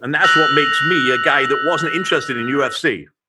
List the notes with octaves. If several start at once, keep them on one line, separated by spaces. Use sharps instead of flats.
E6 F#6 A#6 F7 F#7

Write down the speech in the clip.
And that's what makes me a guy that wasn't interested in UFC.